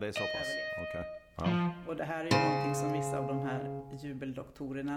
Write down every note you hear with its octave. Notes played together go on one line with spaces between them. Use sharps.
D#5
F3
C#3 C5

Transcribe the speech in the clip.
det är så pass. Överlevt. Okej. Ja. Och det här är ju någonting som vissa av de här jubeldoktorerna